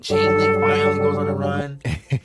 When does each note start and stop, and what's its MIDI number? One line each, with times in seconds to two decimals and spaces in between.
0.10 1.61 43
0.10 1.61 54
0.10 1.61 55
0.10 1.31 69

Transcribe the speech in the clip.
Chainlink finally goes on a run,